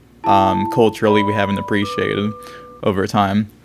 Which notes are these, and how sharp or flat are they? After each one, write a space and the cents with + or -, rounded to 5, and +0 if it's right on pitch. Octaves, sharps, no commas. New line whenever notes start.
E4 +15 G4 +40 A5 +15
B4 +25 D5 +0 B5 +0
B4 +0 D6 +25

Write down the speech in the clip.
um, culturally we haven't appreciated over time,